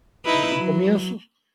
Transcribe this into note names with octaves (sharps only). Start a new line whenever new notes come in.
D#4 E4 B4
F#3